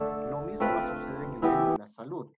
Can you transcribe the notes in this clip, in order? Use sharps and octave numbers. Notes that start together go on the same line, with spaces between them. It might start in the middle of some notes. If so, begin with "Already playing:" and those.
Already playing: D3 A3 D4 A4
A3 C4 F4 B4
E3 B3 E4 G4